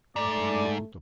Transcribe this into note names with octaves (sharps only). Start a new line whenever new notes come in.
G#2 A3 D5